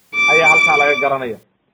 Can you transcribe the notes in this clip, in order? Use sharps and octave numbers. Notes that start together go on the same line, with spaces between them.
D6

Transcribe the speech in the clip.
ayaa halkaa laga garanaya